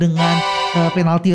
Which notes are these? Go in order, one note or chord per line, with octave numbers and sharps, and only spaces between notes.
G4 C5 D5 F#5 G5 B5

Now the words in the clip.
dengan eh, penalti